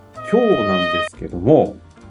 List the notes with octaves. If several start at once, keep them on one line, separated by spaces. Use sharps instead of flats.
D#5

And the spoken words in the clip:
今日なんですけども、